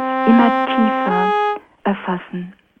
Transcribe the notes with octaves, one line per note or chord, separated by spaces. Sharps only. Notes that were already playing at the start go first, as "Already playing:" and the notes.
Already playing: C4
C4
G#4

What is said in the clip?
immer tiefer erfassen.